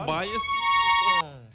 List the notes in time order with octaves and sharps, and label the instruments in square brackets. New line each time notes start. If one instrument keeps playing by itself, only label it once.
[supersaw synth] C#6
A#5
A#5